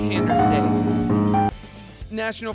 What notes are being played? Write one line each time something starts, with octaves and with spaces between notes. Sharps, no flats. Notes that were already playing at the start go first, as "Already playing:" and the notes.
Already playing: G#2
A#1
F5
G#2 F#5
A#1
A#1
G#2
G5